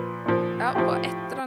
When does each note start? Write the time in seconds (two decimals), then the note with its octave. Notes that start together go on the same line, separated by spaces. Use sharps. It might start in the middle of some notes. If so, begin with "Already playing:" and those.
Already playing: A#2 F3 B4
0.26 A#2 F3
0.75 A2 F3 G4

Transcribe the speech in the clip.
Ja, på et eller